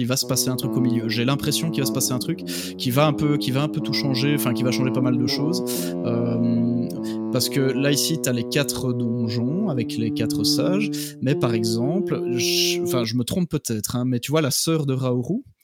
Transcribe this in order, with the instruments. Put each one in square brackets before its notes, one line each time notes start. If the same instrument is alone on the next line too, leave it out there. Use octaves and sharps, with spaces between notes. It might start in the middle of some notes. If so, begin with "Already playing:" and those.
[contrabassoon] B2
A2
G#2
A2
A2
F#2
G#2
F#2
F2
F#2
G#2
G#2
A2
D3
C#3
B2
F2
F2
A2
B2
B2
D3
F3
F3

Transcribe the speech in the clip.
Il va se passer un truc au milieu. J'ai l'impression qu'il va se passer un truc qui va un peu qui va un peu tout changer, enfin qui va changer pas mal de choses. Hem, parce que là, ici, tu as les 4 donjons avec les 4 sages, mais par exemple, enfin, je me trompe peut-être, hein, mais tu vois la sœur de Raoru,